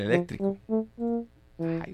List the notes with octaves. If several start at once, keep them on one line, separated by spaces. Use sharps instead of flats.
F3
G3
A3
A#3
E3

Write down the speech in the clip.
eléctrico. Ay,